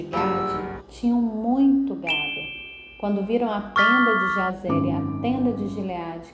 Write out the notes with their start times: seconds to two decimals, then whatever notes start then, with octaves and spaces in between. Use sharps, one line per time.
0.13 F#1 G2 G3 F#4 E6
2.07 D7 E7 G7
3.76 C#6 D6 F6 A6 B6 G7
4.69 G#1 F#2 D6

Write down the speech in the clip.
Gade tinham muito gado. Quando viram a tenda de Jazer e a tenda de Gileade,